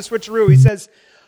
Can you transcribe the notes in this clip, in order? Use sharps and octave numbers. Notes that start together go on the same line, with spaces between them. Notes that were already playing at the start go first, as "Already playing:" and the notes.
D3
C3